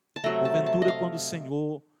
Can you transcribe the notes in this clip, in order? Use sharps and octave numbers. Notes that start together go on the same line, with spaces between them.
A5
C3 F#3 A3 A#5
A5
A5
D#5
F5